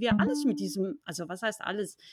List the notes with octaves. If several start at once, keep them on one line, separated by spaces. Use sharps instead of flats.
G#3
G3
D4